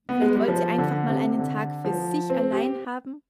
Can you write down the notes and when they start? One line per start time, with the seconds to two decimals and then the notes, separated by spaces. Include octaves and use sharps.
0.09 B3
0.22 G#3
0.35 G3
0.48 F3
0.78 D3
1.09 C3
1.39 D3
1.85 F3
2.30 C4
2.52 G4